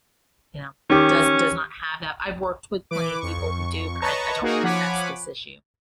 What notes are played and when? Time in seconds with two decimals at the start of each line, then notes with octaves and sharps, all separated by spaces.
0.90 D#3 C#4 G4
2.91 E3 B4 D6
3.20 F2 C#6
4.01 B4 C#5 D#5 A5 A#5 C#6
4.42 A#3 D#4 F#4 G#4 A#4
4.63 F3 C#5 F#5 G#5 B5 D6